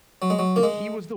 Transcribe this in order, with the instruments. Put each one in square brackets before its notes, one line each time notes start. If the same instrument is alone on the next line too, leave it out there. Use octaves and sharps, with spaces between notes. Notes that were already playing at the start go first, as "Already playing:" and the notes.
[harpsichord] F#3
G#3
F#3
A#3
G#3